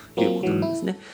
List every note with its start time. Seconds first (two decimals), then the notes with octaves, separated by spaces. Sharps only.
0.17 F#3 A#3 C4 F4
0.43 G#2 E3 F#3
0.62 E4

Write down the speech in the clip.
いうことなんですね。